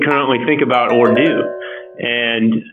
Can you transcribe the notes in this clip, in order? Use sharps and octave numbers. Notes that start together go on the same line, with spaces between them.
A#5
F#5
E5
F#4 B4 D#5
D5
C#5